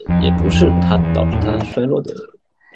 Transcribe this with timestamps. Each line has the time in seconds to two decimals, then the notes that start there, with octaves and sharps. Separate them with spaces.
0.09 F2
0.23 F2
0.39 E2
0.53 F2
0.68 F2
0.98 E2
1.33 A2
1.42 G#2